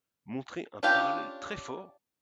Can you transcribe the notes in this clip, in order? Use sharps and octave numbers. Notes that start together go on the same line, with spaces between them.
C#4 D4 F4 G4 F5